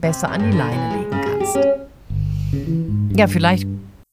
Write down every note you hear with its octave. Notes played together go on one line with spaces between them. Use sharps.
C3
E2
G2
D3
E3
G#3
C#3
G#4
G4
C#4
G1
C#3
E3
G#2
G2